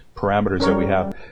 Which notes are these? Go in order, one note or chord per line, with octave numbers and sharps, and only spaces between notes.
G3 C#4 A#4 C#5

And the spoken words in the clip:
parameters that we have.